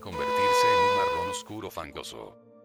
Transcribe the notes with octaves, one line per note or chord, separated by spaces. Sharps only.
B4